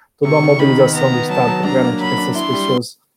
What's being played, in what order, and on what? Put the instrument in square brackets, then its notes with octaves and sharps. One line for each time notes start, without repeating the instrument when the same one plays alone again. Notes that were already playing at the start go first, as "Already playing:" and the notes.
[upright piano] C3 [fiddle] C#6
[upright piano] D#3
[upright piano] D#3 [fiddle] B5
[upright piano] D#3
[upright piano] B3 [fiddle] A#5
[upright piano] B3
[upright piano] F#3 [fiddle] A5
[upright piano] F#3
[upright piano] D4 [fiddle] A#5
[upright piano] A#3
[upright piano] F#3 [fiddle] B5
[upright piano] D4
[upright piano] E4 [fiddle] C6
[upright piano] G3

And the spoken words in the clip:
toda uma mobilização do Estado para garantir que essas pessoas